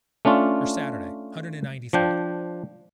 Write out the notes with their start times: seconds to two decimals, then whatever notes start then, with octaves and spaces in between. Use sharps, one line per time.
0.25 A3 C#4 D4 F4
1.93 F3 D4 G5